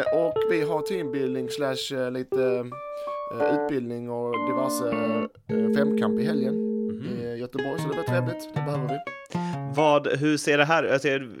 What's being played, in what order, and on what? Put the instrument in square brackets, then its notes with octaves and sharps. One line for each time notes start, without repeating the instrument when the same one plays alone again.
[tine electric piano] D#5
A4
G4
[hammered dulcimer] D5
C#6
D3
[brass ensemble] A#3 D4 [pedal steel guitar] C6
[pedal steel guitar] A3 C#5
[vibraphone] A3 G#4 A#4
[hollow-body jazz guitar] G#4
D#3
G#4
B2
D#4
D3
D3
F5
C#5
F3
C#3
F#5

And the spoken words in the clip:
eh, och vi har teambuilding slash eh, lite eh, utbildning och diverse eh, femkamp i helgen mm. i Göteborg, så det blir trevligt. Det behöver vi. Vad, hur ser det här alltså,